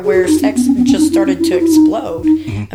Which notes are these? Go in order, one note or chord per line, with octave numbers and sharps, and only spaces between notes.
G#4
F#4
D#4
C#4
B3
C#4
B3
C#4
D#4
E4
C#4
E4
F#4
E4
D#4
D#4